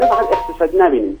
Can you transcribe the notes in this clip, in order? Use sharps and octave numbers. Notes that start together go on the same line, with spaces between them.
F5
C#6
A#5
A#5